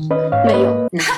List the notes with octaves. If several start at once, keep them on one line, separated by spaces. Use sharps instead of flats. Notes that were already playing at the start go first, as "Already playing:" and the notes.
Already playing: D#3
C#4 B4 D#5
G#2 C#5 F5
C#5
A#3 B4 D#5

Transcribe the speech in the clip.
没有，